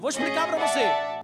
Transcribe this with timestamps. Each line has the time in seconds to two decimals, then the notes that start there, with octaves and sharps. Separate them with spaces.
0.17 C#4 G#4 D#5
0.58 D5 E5 F#5 A5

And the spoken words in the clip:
Vou explicar para você.